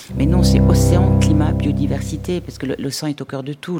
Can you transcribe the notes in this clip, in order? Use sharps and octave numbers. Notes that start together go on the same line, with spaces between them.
C2 G2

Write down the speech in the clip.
Mais non, c'est océan, climat, biodiversité, parce que l'océan est au cœur de tout.